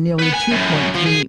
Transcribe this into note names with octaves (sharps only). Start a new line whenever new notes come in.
B4 F#5
G#5
F#2 A2
F#2
F3
G#4